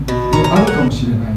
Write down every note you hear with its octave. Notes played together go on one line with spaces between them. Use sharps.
B2
C#4 A#5
A#5
A#3 G#5
F#5